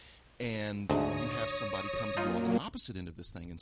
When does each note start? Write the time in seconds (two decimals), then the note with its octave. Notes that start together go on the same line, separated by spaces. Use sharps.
0.90 D2 G#2 C#5 D#6 A#6
2.17 A#2 F#3 A#3 D#4 F4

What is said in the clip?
and you have somebody come to you on the opposite end of this thing and